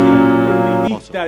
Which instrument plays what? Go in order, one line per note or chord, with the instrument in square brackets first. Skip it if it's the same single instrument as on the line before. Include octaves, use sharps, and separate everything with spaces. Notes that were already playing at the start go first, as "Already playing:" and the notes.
Already playing: [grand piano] A#2 F#3 A#3 [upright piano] C#4
[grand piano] A#2
F#3 A#3